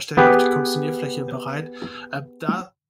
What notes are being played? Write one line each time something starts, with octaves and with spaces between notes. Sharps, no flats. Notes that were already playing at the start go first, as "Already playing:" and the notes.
B3 G4 G#4 B4